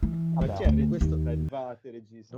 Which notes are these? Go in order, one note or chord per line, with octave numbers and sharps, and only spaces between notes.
E3
F#2
D2
D#2